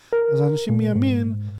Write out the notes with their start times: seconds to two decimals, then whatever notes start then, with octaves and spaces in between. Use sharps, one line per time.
0.13 A#4
0.69 A#2
0.95 G#2